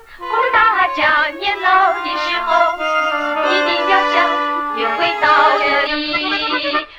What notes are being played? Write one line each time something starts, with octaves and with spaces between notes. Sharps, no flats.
F4 B4
C#5
C#5
E4 E5
E4
F5
F4
F5
F5
D#4 F5
D#4
D4
D#4
D4 C5
D4 B4
G#4
D#4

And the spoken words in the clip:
我们大家年老的时候，一定要相约回到这里。